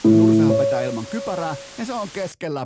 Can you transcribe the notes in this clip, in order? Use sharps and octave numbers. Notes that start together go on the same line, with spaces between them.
A2
C#5